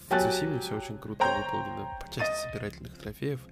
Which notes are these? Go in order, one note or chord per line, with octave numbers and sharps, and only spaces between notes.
F#3 G4 G#5 A5 F#6 A6
C5 C#5 G5 A#5 G6
D#5 A6 D#7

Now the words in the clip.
В Цусиме все очень круто выполнено по части собирательных трофеев.